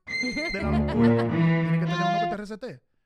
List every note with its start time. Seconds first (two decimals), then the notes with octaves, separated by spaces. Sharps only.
0.10 C7
0.62 D2
0.96 A#2
1.32 E3
1.87 F4